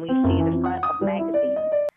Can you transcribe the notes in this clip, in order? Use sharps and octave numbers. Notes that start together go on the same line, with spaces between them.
C4
F#1
E3
F2
F#5
D#6
G3
E4
D5
D#5
D5